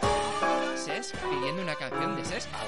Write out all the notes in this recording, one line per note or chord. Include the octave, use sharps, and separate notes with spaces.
G#4 D5 A#5 C#6
G3 C4 E4 G#5 D6
G4
F#4 B5
C5
C#3 E3